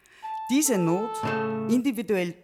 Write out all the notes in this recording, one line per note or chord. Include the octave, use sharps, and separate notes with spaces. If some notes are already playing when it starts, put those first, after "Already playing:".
A5
A4
A2 C#3 A3